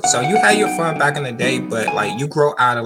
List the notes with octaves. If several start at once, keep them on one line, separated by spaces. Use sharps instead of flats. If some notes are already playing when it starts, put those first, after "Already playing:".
D3 F#5
G5
F#5
F#5
F#3 B3 D#4
G5
D3
F#3 B3 D#4
D3 G#5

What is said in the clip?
So you had your fun back in the day, but like you grow out of